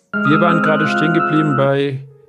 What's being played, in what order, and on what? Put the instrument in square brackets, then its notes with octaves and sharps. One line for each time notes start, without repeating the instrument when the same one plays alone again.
[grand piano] G#3 [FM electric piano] F6
[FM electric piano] D#6
E6
[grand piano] C4 [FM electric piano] F6
[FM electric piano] F#6
[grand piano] F4 [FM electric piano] F6
[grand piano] G#3 [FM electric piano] E6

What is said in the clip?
wir waren gerade stehen geblieben bei